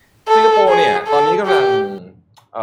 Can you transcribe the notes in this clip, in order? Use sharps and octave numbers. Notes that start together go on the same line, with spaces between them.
A4
G#4
A4
G4